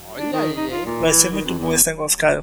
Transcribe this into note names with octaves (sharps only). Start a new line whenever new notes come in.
D4
D#3
D#4
F4
A#2
E3
D#3
F2
E2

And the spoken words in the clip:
Olha aí, hein? Vai ser muito bom esse negócio, cara.